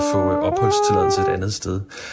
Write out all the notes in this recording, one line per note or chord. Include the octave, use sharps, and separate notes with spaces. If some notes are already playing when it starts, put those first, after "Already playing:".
Already playing: D4
D#4
F4
G4
G#4
G4
G4